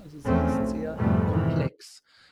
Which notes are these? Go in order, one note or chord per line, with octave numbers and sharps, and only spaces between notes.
E2 F3 A3 C4 C#4
B1
F2 G#2 B2 G3 A3 B3
C3 D#3 E3